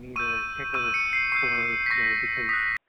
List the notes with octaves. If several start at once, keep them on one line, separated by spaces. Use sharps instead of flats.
C#6 E6 G6 D#7
C#6 E6 G6 D#7
C#7
C7
C#6 E6 G6 C7
B6
C#6 E6 G6 A#6
D#6 F#6 B6